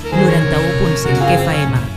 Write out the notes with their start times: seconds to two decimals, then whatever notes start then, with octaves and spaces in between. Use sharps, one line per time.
0.05 A#4
0.12 D#3 G#4 C5
0.27 A#4 C#5
0.43 C#3
0.74 C3
1.04 C#3 F#4 A#4
1.20 F4 G#4
1.36 C4
1.51 C#4
1.67 A#2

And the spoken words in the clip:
91.5 FM,